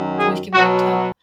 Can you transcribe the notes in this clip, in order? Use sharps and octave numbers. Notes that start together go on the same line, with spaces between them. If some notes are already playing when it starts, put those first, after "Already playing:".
Already playing: F#2 D#3 F#3
G#4
B2 F#3 F#4